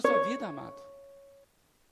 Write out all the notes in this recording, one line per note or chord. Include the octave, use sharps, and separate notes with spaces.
C#5